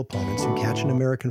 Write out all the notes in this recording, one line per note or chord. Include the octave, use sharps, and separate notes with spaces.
E2 B3
D3 A3 D4 F#4
A2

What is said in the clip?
opponents and catch an American